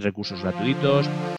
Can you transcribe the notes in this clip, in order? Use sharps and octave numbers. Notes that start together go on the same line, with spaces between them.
F3
D3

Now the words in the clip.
recursos gratuitos,